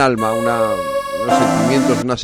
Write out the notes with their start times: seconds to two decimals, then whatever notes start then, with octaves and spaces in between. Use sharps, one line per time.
0.17 C#5
1.29 E3 C4 D4 E5 F5